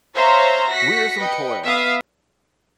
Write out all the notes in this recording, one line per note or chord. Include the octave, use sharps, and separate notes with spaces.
C5 C#5 E5 F5 A#5 C6
F#4 A#6 B6 C#7
B4 D#5 G5 C#7
B3 E5 F5 D#6